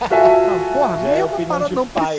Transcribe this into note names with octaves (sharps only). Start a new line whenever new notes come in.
F4 F#4 A4 E5 G#5 A5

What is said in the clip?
Ah, porra, Já é mesma parada, de não pai.